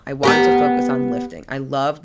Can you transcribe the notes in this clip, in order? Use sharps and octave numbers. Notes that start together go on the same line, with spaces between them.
B3 G4 A#4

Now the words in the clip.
I wanted to focus on lifting. I loved